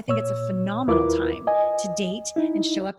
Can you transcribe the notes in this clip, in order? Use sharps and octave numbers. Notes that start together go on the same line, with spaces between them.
A#2 C#5 E6
D#2 E4 F4 A#4 B4 D6
D#5 G#5
D#4 E4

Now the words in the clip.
think it's a phenomenal time to date and show up